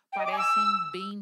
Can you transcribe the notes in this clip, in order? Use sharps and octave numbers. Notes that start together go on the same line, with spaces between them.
G5
D#5
D6
G#5
E6